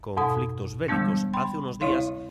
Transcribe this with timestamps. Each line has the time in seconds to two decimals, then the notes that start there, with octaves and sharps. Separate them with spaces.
0.17 F2 G#2 B2 A4 D#6
0.88 D3 E3 G3 G#3 B3 D4
1.34 G5 B5 C6
1.81 D2 C3 E4 C#5 F5 C6